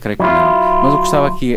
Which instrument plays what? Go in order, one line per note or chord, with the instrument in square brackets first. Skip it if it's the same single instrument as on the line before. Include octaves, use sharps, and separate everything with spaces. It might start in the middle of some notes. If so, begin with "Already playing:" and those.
[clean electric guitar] F#3 E4 F4